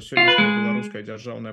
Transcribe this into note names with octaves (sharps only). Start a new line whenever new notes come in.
F4
B4
G#3